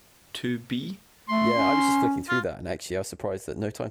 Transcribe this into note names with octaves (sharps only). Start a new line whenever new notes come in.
A3 C6
C#4
F4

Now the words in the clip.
to be. Yeah, I was just flicking through that, and actually, I was surprised that No Time